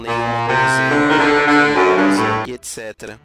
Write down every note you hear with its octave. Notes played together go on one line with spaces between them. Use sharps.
A#2
C3
D3
D#3
D3
D3
F#2
G2
A2